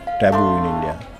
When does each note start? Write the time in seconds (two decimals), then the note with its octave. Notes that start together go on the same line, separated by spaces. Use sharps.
0.07 F5
0.32 A3 D4 C6